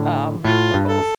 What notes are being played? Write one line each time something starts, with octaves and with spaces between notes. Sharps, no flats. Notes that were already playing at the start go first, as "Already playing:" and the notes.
Already playing: A2 D3
A2 A3 F4
G2
A4